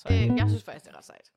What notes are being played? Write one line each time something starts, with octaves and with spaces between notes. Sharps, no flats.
F#2
A#2
B3
G#2